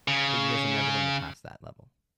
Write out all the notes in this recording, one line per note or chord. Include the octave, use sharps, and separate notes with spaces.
C#3